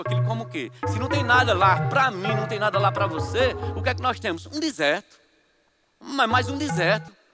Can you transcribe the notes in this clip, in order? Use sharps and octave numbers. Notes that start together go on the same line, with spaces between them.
B2
G2
A2
A2
G2
F#2
G2
B2
D#3
C3
D#3
C3
B2
A2
F#2
E2
F#2
G2
E3
D#3